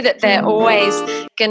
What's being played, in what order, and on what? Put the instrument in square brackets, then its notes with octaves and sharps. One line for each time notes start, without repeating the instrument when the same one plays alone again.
[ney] G#3 [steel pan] B3
[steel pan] E3
[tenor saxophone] G3 [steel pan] A#3 F4 [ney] G#4
[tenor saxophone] D4
[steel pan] D4 [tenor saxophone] A4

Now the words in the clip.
that they're always going